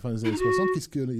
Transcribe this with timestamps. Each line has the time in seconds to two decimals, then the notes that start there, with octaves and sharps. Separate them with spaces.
0.24 E4
0.31 D#4
0.38 F#4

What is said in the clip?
fin des années 60. Qu'est-ce qu'il